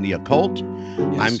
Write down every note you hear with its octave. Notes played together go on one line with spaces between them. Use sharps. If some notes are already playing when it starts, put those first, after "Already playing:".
Already playing: G2 F#3 C#4 F#4
G2 F#3 B3
G2 D3 F#3 C#4 G4